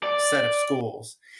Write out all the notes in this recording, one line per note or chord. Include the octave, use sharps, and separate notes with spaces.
D5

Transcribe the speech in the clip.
set of schools.